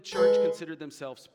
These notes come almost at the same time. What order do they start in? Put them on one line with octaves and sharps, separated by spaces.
A4 B4 G#3